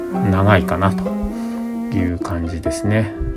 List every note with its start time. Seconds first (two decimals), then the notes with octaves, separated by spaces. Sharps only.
0.11 F#3
0.42 F#3
0.75 F#3
1.07 G#3
1.39 A#3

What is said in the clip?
長いかなという感じですね。